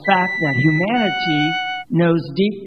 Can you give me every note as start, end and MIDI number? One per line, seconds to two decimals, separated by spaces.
0.05 0.84 95
0.92 1.81 78